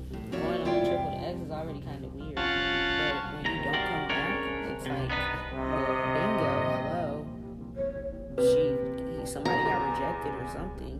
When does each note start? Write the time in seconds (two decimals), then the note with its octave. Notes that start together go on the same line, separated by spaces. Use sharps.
0.13 A2
0.32 A#3 E4 F#4 C#5 D5 E5
0.65 E4 F4 C#5 D5 E5 G5
2.37 C#4 F4 F#5 A5
3.45 D#2 A#5
3.73 F#4 G4 A#4 C5 D5
4.09 C#3 C#4 D4 A#4 C#5
4.86 C3
5.10 B3 D4 D#4 B4
5.55 C3 D#5
7.76 C#5
8.38 C3 B4
9.45 B2 F#3 A#5
9.65 E2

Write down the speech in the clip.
Going on a trip with an ex is already kind of weird. But when you don't come back it's like well bingo hello she he, somebody got rejected or something.